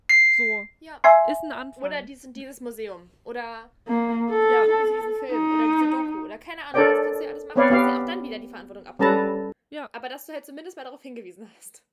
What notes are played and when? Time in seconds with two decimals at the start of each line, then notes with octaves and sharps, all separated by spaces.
0.09 C7
1.04 E5 G#5 C6
3.88 A#3
4.30 A4
5.32 D#4
6.74 D4 A4 A#4 C#5 D5 G5
7.56 B3 C4 B4 C#5 D5 F5
7.70 B3 G4 F5
8.99 G3 C#4 A4 B4 A5 A#5